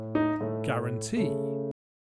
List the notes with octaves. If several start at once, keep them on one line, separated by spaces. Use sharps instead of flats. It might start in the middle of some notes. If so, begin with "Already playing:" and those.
Already playing: A2
D#4
A2 A3
C#3 A3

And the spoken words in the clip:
guarantee,